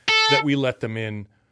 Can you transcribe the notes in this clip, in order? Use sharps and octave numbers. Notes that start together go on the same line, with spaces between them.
A4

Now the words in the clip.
that we let them in?